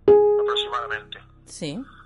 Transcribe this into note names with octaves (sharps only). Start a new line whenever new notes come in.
G#4